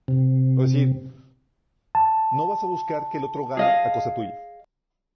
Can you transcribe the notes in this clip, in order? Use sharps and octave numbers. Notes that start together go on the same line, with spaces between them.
C3
A5
G#4 D#5 F5